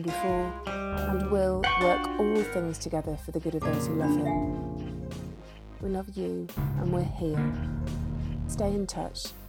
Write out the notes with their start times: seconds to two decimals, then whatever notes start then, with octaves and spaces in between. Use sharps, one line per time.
0.08 G#3 E4 F4
0.67 G3 D#5
0.92 D2
1.64 B4 F#5 G5 C#6
1.81 D4 F4 F#4 D5
2.38 B3 A#4
3.62 F2 A#2 C#3 D5 A5 D6
4.01 C#4 D4 B5
4.25 E5 F#5 G#5
6.57 D1 G1 G#2 C#3
7.34 D3 A#3
7.48 E1 D#2